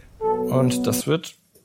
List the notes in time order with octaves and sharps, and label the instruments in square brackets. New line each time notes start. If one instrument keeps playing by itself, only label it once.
[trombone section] B2 F#3 B3 A4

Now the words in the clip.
Und das wird,